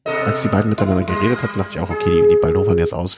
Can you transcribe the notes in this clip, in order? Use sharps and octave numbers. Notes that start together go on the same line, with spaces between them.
B2 A4 D#5
E4
G3
G#4